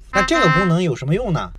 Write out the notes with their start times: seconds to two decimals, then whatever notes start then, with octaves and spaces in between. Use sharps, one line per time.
0.14 C4
0.34 C4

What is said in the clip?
那这个功能有什么用呢？